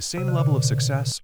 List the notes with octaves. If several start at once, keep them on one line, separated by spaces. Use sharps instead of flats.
C3
D3
A#2